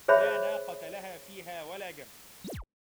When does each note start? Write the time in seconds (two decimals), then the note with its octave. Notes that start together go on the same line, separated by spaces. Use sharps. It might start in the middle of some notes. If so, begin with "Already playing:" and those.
0.08 G#4 C5 C#5 E5 B5